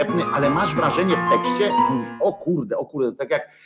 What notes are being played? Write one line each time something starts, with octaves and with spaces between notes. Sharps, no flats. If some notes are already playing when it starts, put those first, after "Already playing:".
Already playing: G#3
A#2 C#6
D#6
D6
C2 D6
D#6
A#2 D6
D6
C#6
F3 C#6
C6
B3 B5
A#5
A#2 B5